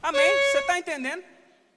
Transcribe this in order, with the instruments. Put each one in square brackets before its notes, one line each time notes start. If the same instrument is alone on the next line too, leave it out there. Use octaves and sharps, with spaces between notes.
[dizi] C#5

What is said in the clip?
Amém? Você está entendendo?